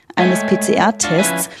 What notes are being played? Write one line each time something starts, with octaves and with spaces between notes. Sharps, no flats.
G#3 A3 C#5 E5 G5 G#5
D4 F4 F#4
F3 C#4 E4 B4 E5 G#5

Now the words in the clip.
eines PCR-Tests.